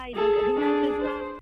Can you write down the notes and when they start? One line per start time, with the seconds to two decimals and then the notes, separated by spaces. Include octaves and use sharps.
0.14 G#4 A4
0.56 D4 G#4
1.02 C5